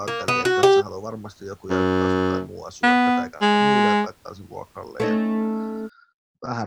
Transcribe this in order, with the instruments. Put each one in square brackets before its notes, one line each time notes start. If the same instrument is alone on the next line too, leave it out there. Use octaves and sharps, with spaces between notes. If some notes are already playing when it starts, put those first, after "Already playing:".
[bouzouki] A#3
B3
F#4
G4
[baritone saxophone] F#2
B3
G#3
[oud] A3 C#4 D#4